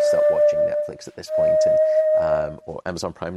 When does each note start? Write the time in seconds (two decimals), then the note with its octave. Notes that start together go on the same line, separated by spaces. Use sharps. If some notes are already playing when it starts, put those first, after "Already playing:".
Already playing: D5
1.28 D#5